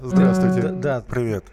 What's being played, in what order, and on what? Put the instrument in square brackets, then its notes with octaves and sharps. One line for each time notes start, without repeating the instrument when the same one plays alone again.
[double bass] F#3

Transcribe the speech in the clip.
Здравствуйте. Да, да, привет.